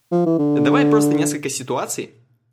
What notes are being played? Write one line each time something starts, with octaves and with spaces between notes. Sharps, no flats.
F3
E3
D3